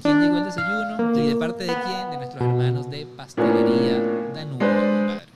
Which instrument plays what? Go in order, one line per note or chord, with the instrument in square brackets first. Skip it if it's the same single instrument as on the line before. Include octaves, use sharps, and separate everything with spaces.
[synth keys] D4
F5
A#3
B3
B2
[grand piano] A2 F3 A#3 B3 C#4 D4
G#3 D4 G#4 B4 C5